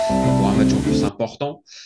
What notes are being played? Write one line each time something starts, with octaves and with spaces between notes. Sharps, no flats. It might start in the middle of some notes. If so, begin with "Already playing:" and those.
Already playing: E5 A5
C2
C3 G3
C2
C3 G3 C4
D2
D3 A3 C4